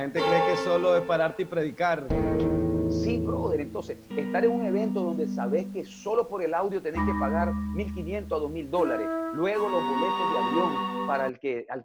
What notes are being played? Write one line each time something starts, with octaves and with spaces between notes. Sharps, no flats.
C4 A4 A#4
E2 A2 D#3
G3 B3 A#4
D#2 G#3 D#4 B5 D6 A#6
E4
G3 B3 A#5 C#6